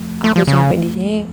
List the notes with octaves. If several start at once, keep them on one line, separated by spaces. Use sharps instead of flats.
A3
F3
C#3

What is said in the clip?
aku capek di sini